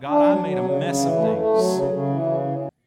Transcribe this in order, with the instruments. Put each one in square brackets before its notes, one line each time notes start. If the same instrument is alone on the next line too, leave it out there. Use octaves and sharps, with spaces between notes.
[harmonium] D4
F#3
F#3
C#3
C#3
E3
A3
A3
F#3
C#3
C#3
E3
C#3